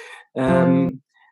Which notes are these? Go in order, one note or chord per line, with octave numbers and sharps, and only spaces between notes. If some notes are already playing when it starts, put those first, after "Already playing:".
F3